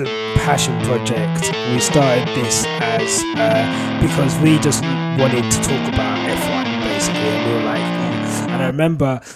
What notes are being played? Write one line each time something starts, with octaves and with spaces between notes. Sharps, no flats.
A2 A4
E3
A2
E3
G4
A2 A4
A#4
E3 A#4
A4
A2 A4
A4
E3 A#4
A4
A2 G4
E4
E3 D4
D4
C4
A2
E3
A2
E3
A2 A#3
A#3
A3
E3
A#3
A2 C4
F4
F3 E4
D4
C4
A2 A#3
E4
D4
F3
D4
A2
F3
A2
F3